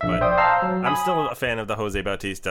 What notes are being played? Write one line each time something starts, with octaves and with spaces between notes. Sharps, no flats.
A#1 E5
C5 D5 G5 D#6
C5 F5 A5 A#5 E6 C7
F#3
G#5 B5 D#6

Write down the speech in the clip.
But I'm still a fan of the Jose Bautista.